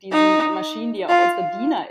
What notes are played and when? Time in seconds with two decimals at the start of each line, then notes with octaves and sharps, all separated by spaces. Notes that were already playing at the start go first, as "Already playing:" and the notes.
0.12 D#4
1.09 F4